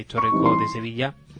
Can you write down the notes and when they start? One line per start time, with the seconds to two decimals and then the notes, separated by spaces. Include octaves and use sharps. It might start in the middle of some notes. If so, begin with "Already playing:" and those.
0.18 C#6
0.32 E3 G3 C4 D#4
0.46 C6